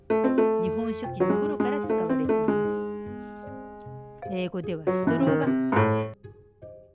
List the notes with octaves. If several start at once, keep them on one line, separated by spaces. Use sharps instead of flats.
A3
C4
A3
F#3
G#3
G#3
A3
C4
A3
G#3
F#3
E3
C#3
D#3
C3
G#2
A2